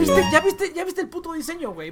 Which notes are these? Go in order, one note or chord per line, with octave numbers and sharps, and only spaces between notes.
C#5
G#5
A#5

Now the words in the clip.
viste, ya viste, ya viste el puto diseño, güey.